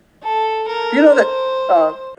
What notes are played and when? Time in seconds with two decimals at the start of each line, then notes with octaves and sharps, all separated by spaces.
0.23 A4
0.68 A#4
1.12 C5